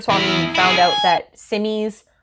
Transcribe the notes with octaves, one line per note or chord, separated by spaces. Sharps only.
E2 E4
E4 G#4
G#5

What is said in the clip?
Swami found out that Simi's